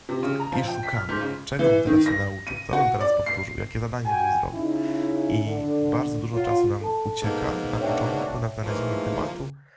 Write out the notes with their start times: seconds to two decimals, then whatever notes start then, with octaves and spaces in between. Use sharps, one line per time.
0.09 C3
0.23 C#3
0.40 A#5
0.52 F3
0.68 G5
0.83 B6
0.96 F6
1.09 G#2
1.21 C#3
1.59 E3
1.87 D#3
2.06 A#6
2.47 D#7
2.73 F#4
3.01 D5
3.26 C7
4.05 F#4 G5 G#5
4.53 C#3 C#4 D#4 E4
5.45 D3
6.32 F#3 F4
6.81 A4 A5
7.22 G#2 B2 A#3
7.80 D4 F#4 C#5 E5 G5
8.63 G#2 E3 F3 A3 A#3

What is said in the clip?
i szukamy, czego bym teraz się nauczył, co bym teraz powtórzył, jakie zadanie bym zrobił. I bardzo dużo czasu nam ucieka na początku na znalezienie tematu,